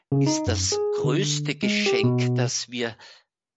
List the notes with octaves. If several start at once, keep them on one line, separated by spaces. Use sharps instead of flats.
C#3
D#4
F#2
G#4
D3
G#3
G4
B2